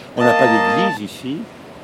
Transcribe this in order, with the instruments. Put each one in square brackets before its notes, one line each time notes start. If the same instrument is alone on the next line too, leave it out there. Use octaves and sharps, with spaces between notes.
[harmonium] A#3 D#5 [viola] A5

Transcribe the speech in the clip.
On n'a pas d'église ici,